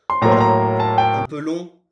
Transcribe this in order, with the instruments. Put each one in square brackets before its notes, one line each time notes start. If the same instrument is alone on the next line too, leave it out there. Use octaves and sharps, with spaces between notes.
[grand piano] C6
A2 F#3 A#3 A#5
C6
A#5
A5
G5